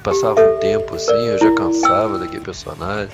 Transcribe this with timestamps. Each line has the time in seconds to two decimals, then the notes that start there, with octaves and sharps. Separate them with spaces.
0.11 G4
0.37 A4 E5
1.08 A#4 D5
1.41 E4
1.83 G5 E6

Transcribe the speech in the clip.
Passava um tempo assim, eu já cansava daquele personagem.